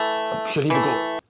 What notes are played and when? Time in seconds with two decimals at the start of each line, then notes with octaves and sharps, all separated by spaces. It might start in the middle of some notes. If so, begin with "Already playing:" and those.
Already playing: E3 A3
0.70 E3 A3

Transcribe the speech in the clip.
学历不够